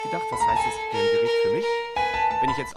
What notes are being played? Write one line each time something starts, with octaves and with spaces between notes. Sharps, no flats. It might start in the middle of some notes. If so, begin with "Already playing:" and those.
Already playing: A4
B5
A#5
A5
A4 G#5
A#4
A#4
A#4
B4 G#5
A5
A5
B5